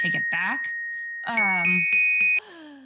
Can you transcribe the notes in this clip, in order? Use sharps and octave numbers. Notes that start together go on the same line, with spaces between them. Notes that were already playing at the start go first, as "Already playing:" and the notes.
Already playing: A#6
C#7
D#7
D#7
D#7